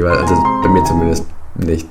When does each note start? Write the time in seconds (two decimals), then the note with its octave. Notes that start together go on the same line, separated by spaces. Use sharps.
0.10 C3 C6
0.23 G#5
0.27 G#3 A#5
0.45 C4 C6
0.62 D#3 A#5
0.80 C3
0.85 G#5
0.98 G#3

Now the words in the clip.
Also bei mir zumindest nicht.